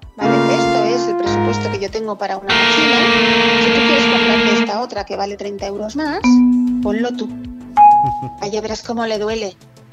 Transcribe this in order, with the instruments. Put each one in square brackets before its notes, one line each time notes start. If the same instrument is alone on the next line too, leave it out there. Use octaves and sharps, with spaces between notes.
[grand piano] C#3 A3 A#3 [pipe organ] F4 [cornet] F5
[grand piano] G#2 [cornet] A#4
[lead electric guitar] A3 A#3
[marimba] B3
G#5